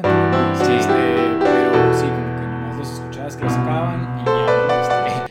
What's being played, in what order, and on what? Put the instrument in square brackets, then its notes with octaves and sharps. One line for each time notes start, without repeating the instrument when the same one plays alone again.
[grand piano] G2 E3 D4 F#4
C4 E4
D4 F#4
E4 G4
E4 G4
G4
D4 F#4
E2 B2 F#4 A4
C2 B2
A4 C5
B4 D5
D5 F#5
D5 F#5